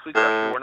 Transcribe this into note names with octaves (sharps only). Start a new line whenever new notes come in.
A2